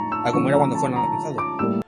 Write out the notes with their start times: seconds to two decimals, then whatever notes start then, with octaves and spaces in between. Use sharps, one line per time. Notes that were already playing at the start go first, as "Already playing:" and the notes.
Already playing: A2 F3 A#3 D4 A5 A#5 C#6
0.12 E6
0.33 D3 F3 A3 C#4 C#6
0.54 A#5
0.75 A5
0.96 A#5
1.38 D6
1.59 A2 G3 A#3 E6